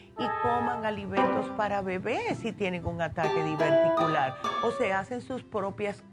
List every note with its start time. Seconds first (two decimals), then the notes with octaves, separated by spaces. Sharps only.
0.18 G#4 A4 D#5 G#5 A5
1.17 G3 C4 G4 B4
3.23 G4 A5
3.58 E4 B4 G#5
3.97 D5 G5 D#6
4.44 C#5 D5 D6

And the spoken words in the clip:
y coman alimentos para bebés si tienen un ataque diverticular o se hacen sus propias